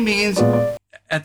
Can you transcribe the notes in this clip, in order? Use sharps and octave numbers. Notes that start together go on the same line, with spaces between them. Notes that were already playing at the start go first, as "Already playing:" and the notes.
Already playing: A#4
A#2 G#3 B3 D5
D5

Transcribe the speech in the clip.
means at